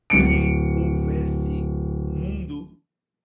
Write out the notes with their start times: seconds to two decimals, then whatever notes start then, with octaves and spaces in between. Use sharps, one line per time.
0.10 D1 C#7 D7